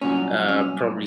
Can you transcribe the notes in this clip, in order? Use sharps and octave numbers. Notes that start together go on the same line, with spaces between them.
C2 A#2 F#3 C#4
C#4